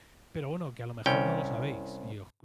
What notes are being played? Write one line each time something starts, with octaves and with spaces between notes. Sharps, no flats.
C2 C#4 G5